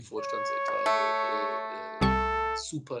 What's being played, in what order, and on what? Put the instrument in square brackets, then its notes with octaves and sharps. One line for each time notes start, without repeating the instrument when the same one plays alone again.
[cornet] C#5
[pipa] A3
[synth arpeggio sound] C2 G3 C#6 [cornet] A4